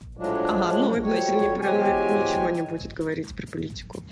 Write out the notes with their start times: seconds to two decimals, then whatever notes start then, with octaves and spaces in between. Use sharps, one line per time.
0.17 A2 F3 F#3 G#3 D4
1.02 F2 F#3 G3 C#5
1.62 E2 F#3 G#3 C4 G4 G#5